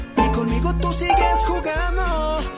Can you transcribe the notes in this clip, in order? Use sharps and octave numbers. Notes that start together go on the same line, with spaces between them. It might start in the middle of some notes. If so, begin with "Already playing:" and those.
E3 A3 C4 A4 A5
G5
A4 A5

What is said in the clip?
Y conmigo tú sigues jugando,